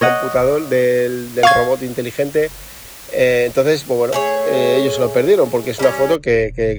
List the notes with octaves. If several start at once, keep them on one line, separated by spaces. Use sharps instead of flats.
C#5 D#5 F#5
F5 C#6 G#6
A3 G#4 C#5
G3 C#4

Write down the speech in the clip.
computadoras, del, del robot inteligente. Eh, entonces, pues bueno, eh, ellos se lo perdieron porque es una foto que, que,